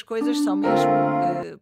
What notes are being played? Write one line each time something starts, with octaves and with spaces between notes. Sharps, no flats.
D4
D3 A3 A#3 C4 F4 A#4 F5